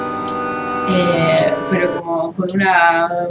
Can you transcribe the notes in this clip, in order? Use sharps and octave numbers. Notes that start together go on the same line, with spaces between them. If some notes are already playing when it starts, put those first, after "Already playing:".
Already playing: G2 D#3 F#3 B3
C#3 E3 A3 D4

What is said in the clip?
eh, pero como con una